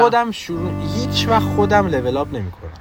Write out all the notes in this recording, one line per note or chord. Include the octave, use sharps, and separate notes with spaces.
G1 D4